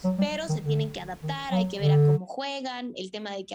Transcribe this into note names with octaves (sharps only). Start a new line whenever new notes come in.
F#3
G3
D#3
D3
D#3
F#3
D3